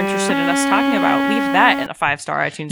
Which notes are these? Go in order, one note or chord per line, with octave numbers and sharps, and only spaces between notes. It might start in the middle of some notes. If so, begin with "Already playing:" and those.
Already playing: G3
C#4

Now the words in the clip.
interested in us talking about, leave that in a five star iTunes.